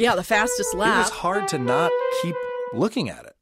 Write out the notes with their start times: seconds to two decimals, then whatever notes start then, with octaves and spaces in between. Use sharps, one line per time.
0.32 B4
0.65 A4
1.33 G4
1.66 B4
2.00 C5
2.33 B4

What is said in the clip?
Yeah, the fastest It lap. was hard to not keep looking at it.